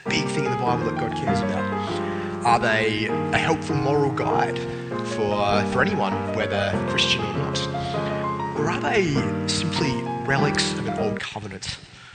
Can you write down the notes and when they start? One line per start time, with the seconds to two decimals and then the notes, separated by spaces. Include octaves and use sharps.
0.06 C3 G3 A#3 G4
0.26 G4
0.36 A#4
0.46 G#4
0.66 F2 D#3 A#3 G#4
0.81 C5
0.97 G5
1.11 G#5
1.27 G2 G3 A#3 F5
1.43 C#5
1.58 C5
1.72 G#4
1.87 G2 F3 G#3 G4
2.48 A#2 G#3
3.09 G2 D#3 A#3 G#4
3.69 G#2 D#3 G#3
4.19 G#4
4.30 C3 F3 A#3 A#4
4.91 A#2 G#3 C5
5.11 C#5
5.31 D#5
5.51 G2 G3 A#3 G#5
5.71 G5
5.92 G#5
6.07 A#5
6.11 G2 G3 A#3 G#5
6.27 D#5
6.42 C#5
6.53 F5
6.57 D#5
6.73 F2 C3 G3 A#3 C#5
6.88 C5
7.03 C5
7.19 G#4
7.34 F2 C#3 G#3
7.54 C5
7.74 F5
7.85 F5
7.94 F2 C#3 G#3 D#5
8.10 D#5
8.24 C6
8.40 A#5
8.55 A#2 G#3
9.15 G2 D#3 G3 A#3
9.76 C3 F3 A#3 A#5
10.06 G#5
10.25 G#5
10.36 F2 D#3 G3 G5
10.88 F5
10.97 G3 A#3 D#5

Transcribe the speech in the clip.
big thing in the Bible that God cares about. Are they a helpful moral guide for, for anyone, whether Christian or not? Or are they simply relics of an old covenant,